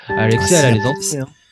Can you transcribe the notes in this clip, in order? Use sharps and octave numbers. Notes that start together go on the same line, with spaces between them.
G3 A5
A5
A5
A5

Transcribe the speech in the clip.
Alexia, ah, elle a les entrées, hein.